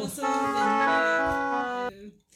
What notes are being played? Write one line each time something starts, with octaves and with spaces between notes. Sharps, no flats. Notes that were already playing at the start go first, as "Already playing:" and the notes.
C#4 A4
G#4
C#4
B4
A4
C#5
E4 B4
C#4
B3